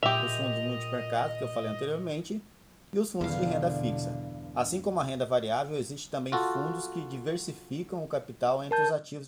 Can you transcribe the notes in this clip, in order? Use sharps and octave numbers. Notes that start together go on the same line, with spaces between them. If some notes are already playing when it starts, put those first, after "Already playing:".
A#2 G#3 G4 D#5 E5 G5 F7
E2 G2 B2 D3 F5
F4 F#4 A4
A#4 A5 G6